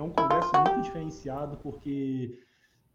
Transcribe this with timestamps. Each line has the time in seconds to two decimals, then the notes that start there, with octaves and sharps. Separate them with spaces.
0.18 E4
0.30 F4
0.42 F4
0.54 F#4
0.66 G4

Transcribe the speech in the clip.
um congresso muito diferenciado, porque,